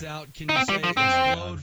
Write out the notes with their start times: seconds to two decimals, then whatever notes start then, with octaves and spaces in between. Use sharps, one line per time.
0.49 D#4
0.56 C4
0.69 G3
0.84 F3
0.97 C4